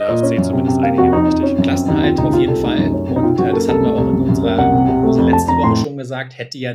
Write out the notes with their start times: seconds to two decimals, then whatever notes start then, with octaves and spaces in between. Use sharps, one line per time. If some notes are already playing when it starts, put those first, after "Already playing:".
Already playing: D#5
0.09 A#2
0.23 C#4
0.38 F#2
0.53 C3
0.68 C3
0.83 A#3 F5
0.98 F2 F#4
1.13 F2 D#4
1.28 F2
1.43 C#4
1.58 F#2
1.73 C4
1.88 D#2 D#4
2.03 C4 F4
2.18 C#2 D#4
2.33 C4 F4
2.48 C2 A4
2.63 A3 D#4
2.78 F#2
2.93 C#4
3.08 C3
3.16 D#4
3.23 C4 F4
3.38 F#2 F#4
3.53 A#3 A4
3.68 C2 A4
3.83 A3
3.98 C2
4.13 F#2
4.28 F#2
4.43 A#3
4.58 C2 F#5
4.73 C3
4.88 C3
5.03 A3
5.18 F2
5.33 F2 A5
5.48 F2 A#5
5.63 A2 C6